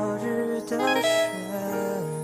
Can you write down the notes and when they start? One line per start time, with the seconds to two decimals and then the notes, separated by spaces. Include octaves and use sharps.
0.79 G#4
0.87 G#5
0.95 A#4
1.04 E5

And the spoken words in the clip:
日的绚